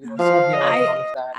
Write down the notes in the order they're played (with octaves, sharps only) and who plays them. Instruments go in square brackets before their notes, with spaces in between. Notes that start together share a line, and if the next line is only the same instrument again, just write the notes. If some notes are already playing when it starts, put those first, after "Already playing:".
[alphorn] F3 [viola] F5
[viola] D#5